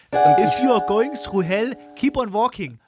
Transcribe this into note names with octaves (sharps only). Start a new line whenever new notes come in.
D4 G#4 F#5